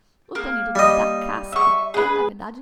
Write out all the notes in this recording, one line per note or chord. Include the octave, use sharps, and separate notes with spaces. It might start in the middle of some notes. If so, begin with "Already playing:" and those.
A#3
G3 D#5
E5 C#6
G#4 B4